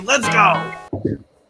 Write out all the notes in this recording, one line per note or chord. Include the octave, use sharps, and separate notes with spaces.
E3 G#3 G#4 C5
F#4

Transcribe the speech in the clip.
Let's go.